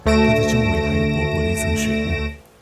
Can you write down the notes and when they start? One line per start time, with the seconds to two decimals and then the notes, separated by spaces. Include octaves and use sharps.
0.06 D2 A3 A#6 D7 E7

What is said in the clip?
它的周围还有薄薄的一层水雾，